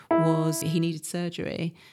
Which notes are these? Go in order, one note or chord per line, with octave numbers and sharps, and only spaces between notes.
E4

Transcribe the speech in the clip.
was he needed surgery